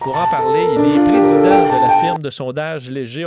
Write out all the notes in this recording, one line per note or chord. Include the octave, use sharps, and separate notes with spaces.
A#5
A5
A4
A#4
D4
F4
G4
A#4
A4
G5
A5
G5